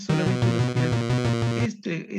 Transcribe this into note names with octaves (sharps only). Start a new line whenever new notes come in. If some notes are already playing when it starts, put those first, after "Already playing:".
D#3
B2
A#2
B2
B2
A#2
B2
A#2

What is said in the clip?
solamente un aspirante. Este,